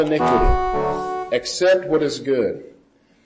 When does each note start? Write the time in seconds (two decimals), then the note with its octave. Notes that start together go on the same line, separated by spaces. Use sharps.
0.19 E2 E3 B3 F#4
0.73 D2 D3 F#3 A3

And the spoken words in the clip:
iniquity, accept what is good,